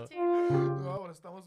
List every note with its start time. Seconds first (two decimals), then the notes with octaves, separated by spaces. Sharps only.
0.16 F4
0.50 C#3 G4